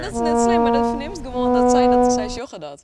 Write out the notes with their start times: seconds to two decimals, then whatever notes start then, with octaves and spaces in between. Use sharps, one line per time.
0.14 A#3
1.35 B3